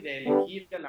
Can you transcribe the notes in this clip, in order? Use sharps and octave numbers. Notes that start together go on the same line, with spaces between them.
D3 G3 B3